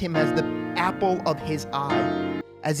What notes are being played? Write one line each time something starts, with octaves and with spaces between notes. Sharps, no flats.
A#2 F3 A#3 D#4 F4
F#2 C#3 F#3 A3 D#4 F4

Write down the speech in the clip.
him as the apple of his eye, as